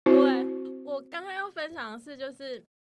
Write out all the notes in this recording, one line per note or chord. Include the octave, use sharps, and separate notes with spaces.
C4 E4 F#4 C5